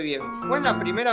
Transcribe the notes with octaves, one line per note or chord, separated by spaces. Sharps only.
A#3 C#6
F3 E6
A2 F6